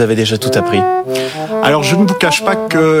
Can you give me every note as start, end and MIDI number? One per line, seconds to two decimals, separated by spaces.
0.40 0.55 48
0.56 0.73 65
0.74 1.00 66
1.03 1.27 48
1.30 1.45 51
1.47 1.72 57
1.76 2.02 55
2.05 2.17 71
2.21 2.33 62
2.38 2.66 57
2.67 2.80 52